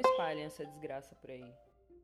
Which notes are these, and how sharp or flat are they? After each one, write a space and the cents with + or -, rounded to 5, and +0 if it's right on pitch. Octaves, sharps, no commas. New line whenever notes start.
C5 -25